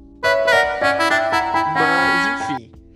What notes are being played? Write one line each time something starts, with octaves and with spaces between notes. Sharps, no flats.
B4 C#5 E5
B4 E5
A#4 D5 F#5
C#4 D5 F#5
E4
D4 E5 G5
E4 F#5 A#5
E4 G5 B5
C#4 F#5 A#5
G5 B5
G5 B5